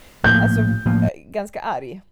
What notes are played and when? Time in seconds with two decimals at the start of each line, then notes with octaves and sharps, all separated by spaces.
0.24 A#1 A2 F3 A#3 G6
0.85 A2 F3 A#3